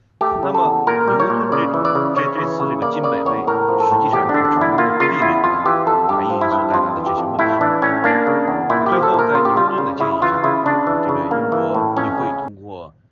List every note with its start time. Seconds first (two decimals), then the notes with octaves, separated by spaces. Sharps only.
0.21 A3 G4
0.43 C#3
0.54 A4
0.65 E2
0.87 A#2 A#4
1.08 G3
1.20 C#5
1.30 A#2
1.52 C#3 D5
1.74 E3
1.85 D5
1.95 C#3
2.16 C#3 C#5
2.38 E3
2.60 C#3
2.82 A#3 D5
3.04 C#3 D5
3.26 E2 C#5
3.47 A2 A#4
3.69 F3
3.80 A4
3.91 A2
4.12 E2 G4
4.29 D4
4.34 D3
4.45 D4
4.56 E2
4.61 E4
4.78 A#3 F4
5.00 C#3 F4
5.22 E2 E4
5.44 F2 F4
5.66 E3 G4
5.87 F2 A4
6.09 G2 G4
6.30 F3
6.41 E4
6.52 G2
6.74 F2 F4
6.96 E3
7.06 G4
7.18 F2
7.39 A2 E4
7.61 E3 D4
7.82 A2 C#4
8.04 A#3 D4
8.27 C#3
8.48 E2
8.70 A#2 E4
8.86 G4
8.92 F3
9.03 A4
9.14 A#2 A#4
9.35 C#3 F4
9.45 G4
9.56 G3 F4
9.78 C#3
10.00 C#3 E4
10.22 E3 F4
10.44 C#3 E4
10.66 C#3 D4
10.87 E3
11.09 C#3
11.31 A#3
11.52 E3
11.75 A2
11.97 F2 C#4
12.18 C#3